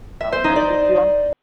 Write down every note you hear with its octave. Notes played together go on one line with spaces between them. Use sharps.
E5
C5
D#4
D5